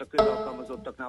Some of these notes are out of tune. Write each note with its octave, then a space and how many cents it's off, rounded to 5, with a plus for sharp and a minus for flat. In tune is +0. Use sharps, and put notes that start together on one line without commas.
A3 -35 E5 -30